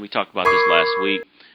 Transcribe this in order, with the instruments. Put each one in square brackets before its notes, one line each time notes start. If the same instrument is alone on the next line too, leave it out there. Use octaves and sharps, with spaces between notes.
[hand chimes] A#4 G#6 C7 [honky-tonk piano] B5 C#6 D6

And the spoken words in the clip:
We talked about this last week.